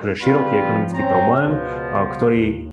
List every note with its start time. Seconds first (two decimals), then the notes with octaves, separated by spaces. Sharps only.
0.21 G3 C4 F4 B4
0.58 G#2 F3
0.95 C4 C#4 A#5
1.42 C#2 B2 F3
2.35 D#2